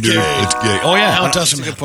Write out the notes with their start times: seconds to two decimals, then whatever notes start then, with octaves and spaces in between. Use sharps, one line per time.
0.17 B3 D#4 F#4
0.76 F#5 A5
0.91 G#5 B5